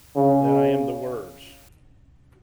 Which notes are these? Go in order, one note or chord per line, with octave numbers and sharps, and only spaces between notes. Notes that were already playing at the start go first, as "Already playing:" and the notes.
C#3